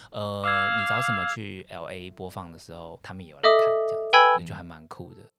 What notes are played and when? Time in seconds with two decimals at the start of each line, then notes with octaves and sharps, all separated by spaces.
0.44 F5 D6 E6 G#6
3.43 A4 D#5 E5 D6 D#6
4.13 B4 G5 G#5 B5 E6 G#6